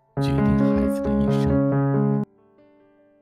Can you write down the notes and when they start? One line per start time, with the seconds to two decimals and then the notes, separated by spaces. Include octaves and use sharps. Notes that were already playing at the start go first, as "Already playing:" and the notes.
0.17 C#3
0.38 G#3
0.60 C#4
0.82 C#4
1.05 G#3
1.28 C#3
1.50 C#4
1.72 C#3
1.94 G#3